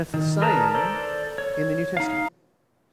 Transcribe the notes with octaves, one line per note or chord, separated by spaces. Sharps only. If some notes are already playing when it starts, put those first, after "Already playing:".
D#3
G#4 A#4 B4 D5 A5 A#5
A4 C5 D5
C#5
D#4 F5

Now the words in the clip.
it's the same in the New Testament.